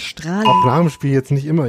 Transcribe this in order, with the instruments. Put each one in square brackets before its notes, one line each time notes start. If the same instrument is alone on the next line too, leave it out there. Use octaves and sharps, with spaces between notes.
[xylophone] A5 B5